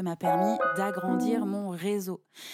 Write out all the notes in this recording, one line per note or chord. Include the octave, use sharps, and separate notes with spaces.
E4 C#5 E5 F#5 G#5
C5 D#6 F#6
B3 D#4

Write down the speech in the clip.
m'a permis d'agrandir mon réseau.